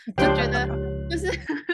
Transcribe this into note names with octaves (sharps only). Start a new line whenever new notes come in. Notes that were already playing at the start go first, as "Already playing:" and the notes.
C#2 F3 D4 G4 C5 C#5 G5